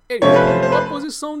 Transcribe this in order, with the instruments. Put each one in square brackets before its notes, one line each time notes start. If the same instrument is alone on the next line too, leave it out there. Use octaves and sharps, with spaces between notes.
[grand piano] C3 F3 A3 C#4 C#5
B4
C5
C5
B4